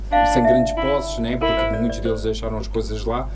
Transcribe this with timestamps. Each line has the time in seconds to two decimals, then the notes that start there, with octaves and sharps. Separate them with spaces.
0.12 D4 F5
0.44 E5
0.77 E4
1.41 E4 A#4
1.57 C5
1.73 D5
1.89 D5
2.05 C5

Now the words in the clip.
sem grandes posses, né? porque muitos deles deixaram as coisas lá.